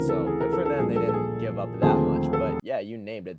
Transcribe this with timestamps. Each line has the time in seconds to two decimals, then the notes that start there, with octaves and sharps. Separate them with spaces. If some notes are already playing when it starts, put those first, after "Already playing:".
Already playing: D2 C#3 E3 A3 C4 A#4
0.09 A4
0.27 G#4
0.40 A#4
0.52 A4
0.65 A4
0.78 A#1 A#2 G3 G#4
0.96 A4
1.08 A4
1.13 G#4
1.82 D#2 D3 F3 A3 C4 G#4
2.33 A4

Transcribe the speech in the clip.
So good for them. They didn't give up that much. But yeah, you named it.